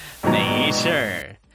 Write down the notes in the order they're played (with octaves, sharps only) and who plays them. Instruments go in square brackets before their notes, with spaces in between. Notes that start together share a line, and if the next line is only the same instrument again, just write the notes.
[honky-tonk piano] A#1 G#2 B2 D#3 F#3 A#5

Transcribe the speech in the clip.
没事儿。